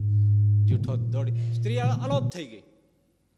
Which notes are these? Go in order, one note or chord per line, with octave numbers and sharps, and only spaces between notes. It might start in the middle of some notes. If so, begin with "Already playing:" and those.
Already playing: G#2
A#2
A#2
B2